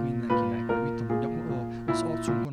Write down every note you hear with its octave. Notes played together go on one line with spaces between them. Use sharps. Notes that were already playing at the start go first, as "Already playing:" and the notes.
Already playing: A#2
A#2 B4
A#2 A#4
A#2 G#4
A#2
A#2 E4
A#2